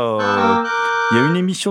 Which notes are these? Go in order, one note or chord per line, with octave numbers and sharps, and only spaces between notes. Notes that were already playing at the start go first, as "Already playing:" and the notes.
B3 A5 C#6 E6 F#6 G6
A#3 A#4 G5 D6 E6
A#4 D6 F#6 G6